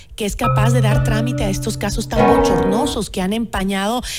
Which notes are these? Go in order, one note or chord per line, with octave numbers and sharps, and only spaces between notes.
C3
D4
D#3 B3 C#4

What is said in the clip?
que es capaz de dar trámite a estos casos tan bochornosos que han empañado